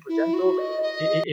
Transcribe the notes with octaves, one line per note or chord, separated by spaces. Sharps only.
E4
F#4
D#5
D#5